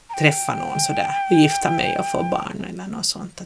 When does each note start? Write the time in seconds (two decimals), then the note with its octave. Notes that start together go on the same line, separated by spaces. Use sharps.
0.10 A#5
0.14 G5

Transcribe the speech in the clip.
träffa någon sådär och gifta mig och få barn eller något sånt.